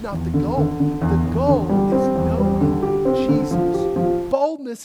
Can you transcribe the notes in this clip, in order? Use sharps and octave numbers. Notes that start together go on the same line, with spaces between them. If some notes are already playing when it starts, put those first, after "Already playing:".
E2
D3
D3
D3
E2
E2
D3
G3
C4
E2
G3
D3
G4
C4
D3
F3
G4
F3